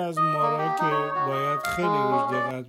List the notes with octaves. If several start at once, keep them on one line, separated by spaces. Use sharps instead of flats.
D#5
A#3
G4
D#4
C#5
F#4
D#5
F5
G#3
C#4
D5